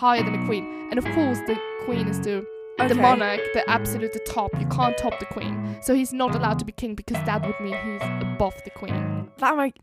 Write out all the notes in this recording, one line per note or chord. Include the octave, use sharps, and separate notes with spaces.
B2 F#3 D#4 F#4
G#2 F#3 E4 G#4
F#4 A4
F#2 C#3 F#3
G#2 D#3 G#3 F#4 A4
G#4 B4
B4
A4 C#5
A2 G#3
E2 C#3
B4 D#5
C#5 E5
A2 G#3
E2 C#3 G#3
F#2 D#3 E5
C#5 E5
C#5 E5
B2 F#3 C#5 E5
G#2 D#3 F#3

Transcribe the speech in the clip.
higher than a queen. And of course the queen is the Okay. the monarch, the absolute the top. You can't top the queen. So he's not allowed to be king because that would mean he's above the queen. That make,